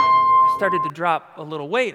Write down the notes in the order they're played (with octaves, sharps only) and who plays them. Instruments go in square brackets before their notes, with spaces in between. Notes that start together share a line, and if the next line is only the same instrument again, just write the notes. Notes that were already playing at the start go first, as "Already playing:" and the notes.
Already playing: [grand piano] C6